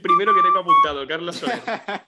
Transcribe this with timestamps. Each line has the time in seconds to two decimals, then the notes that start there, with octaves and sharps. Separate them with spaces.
0.08 D6
0.26 D6
0.69 C#6